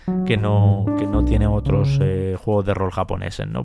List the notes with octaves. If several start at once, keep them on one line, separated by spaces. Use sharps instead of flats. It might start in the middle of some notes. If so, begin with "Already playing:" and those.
F#3
G#2
D4
B1
C#3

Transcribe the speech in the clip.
que no, que no tiene otros eh, juegos de rol japoneses, ¿no?